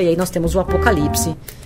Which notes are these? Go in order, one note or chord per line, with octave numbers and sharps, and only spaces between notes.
C2
D#2 G4
F#2 A3 A#3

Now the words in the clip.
E aí nós temos o apocalipse.